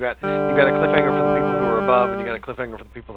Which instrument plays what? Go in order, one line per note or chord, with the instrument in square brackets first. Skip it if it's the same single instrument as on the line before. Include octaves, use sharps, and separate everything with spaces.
[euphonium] D3 [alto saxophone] G3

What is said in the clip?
got you've got a cliffhanger for the people who are above, and you've got a cliffhanger for the people